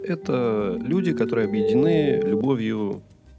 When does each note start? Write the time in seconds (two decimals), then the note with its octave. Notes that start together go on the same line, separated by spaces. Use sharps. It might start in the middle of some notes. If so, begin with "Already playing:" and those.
Already playing: G4
0.22 G3
0.61 A#3
1.00 F#4
1.16 F#4
1.28 G4
1.40 G3 A#4
1.54 A4
1.80 G3
2.20 D4